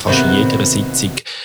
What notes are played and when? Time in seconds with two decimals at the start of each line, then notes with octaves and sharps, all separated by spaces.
0.07 C3 D#3 B3 F#4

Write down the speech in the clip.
fast in jeder Sitzung